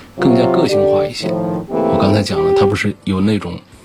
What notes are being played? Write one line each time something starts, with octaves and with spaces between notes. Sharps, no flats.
C3 F#3 F4
D3 G4 D5
A2 D#3 F3
C#3 E3 A3 A#3 C4 G4
G4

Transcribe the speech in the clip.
更加个性化一些。我刚才讲了，它不是有那种